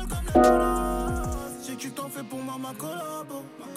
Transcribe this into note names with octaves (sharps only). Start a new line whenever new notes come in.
B3 F4 A4 D#5 F#5